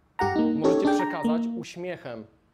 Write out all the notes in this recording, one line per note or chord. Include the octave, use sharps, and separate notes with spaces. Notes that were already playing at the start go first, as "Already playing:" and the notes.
G2 G4 F#5 A#5
A#3 D#4
C#4 D#4 G4 A4 C#5
D4 G#4 D5 G5
A#5
A#3